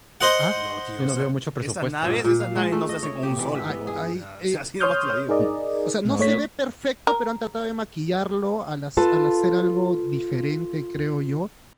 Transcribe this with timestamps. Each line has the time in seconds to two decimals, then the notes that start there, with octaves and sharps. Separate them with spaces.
0.21 C5 D#5 F#5
2.05 A#2
2.24 A#2
2.40 F5
2.56 G#3
2.72 A3
2.89 D#5
3.03 C#5
3.23 G4
3.39 E3
3.56 E5
3.70 B3
3.87 G#4
4.80 C#5 C6 D#6 F6 G6
5.29 D#4 G#4 A#4 D5 D#5
6.19 A3 C#5 B6
7.07 A#4
8.97 F4 A4 B4 A5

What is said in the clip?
¿Ah? No, tío. Yo no o sea, veo mucho presupuesto. Esas naves, esas naves no se hacen con un No, solo. hay- huevón. hay- o sea, eh, así nomás te la digo. O sea, no, No, se yo- ve perfecto, pero han tratado de maquillarlo al, hacer algo diferente, creo yo,